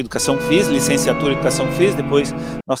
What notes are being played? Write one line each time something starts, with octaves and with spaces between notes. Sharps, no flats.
D#2 C#3 E3 B4
C#5
C5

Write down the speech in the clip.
Educação Física, licenciatura em Educação Física, depois nós